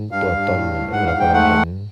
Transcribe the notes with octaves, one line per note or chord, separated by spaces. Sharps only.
G2 F5
G2
A2
A2
G#2 F#5
F5
G#2
G5
A3 F#5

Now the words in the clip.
ตัวตนเรากำลังเห็น